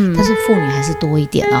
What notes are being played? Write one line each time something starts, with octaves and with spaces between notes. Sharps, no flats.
B4
A4
G#4
G#4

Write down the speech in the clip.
但是妇女还是多一点哦。